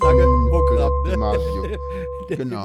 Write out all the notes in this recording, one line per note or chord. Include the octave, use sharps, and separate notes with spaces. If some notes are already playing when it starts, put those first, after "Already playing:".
C#2 B4 C6